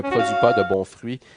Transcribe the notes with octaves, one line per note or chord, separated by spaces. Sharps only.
C#4
F#4
F5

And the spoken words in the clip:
produit pas de bons fruits